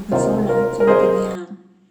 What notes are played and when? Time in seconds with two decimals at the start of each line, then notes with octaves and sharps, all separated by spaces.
0.12 C2 C3 D#3 A#3 C4 D#4 F4
0.49 F4 A#4
0.80 A#4
0.87 C2 C3 D#3 A#3 D#4 G#4 C5